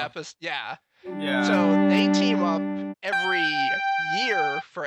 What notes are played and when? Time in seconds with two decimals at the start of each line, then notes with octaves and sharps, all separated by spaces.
1.10 G3 D4
3.12 G5